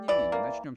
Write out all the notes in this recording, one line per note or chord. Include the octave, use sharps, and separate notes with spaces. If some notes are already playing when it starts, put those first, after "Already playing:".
Already playing: G3
E3 D5
A#3